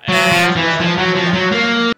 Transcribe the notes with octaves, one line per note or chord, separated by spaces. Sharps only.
F#3
F3
E3
F3
F#3
F3
F#3
A#3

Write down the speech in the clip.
É, É, exatamente.